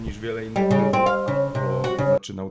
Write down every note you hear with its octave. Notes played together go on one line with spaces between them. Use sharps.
G3
C#3
C4
F5
C#3
C3
F#4
C#3